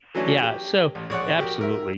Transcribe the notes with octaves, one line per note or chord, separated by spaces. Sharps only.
E3 F#3 A3 C#4 D4
G4
A1
A#1 C#5 D5 F#5
F#4 G4 A#4
A#4 E5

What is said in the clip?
Yeah, so absolutely.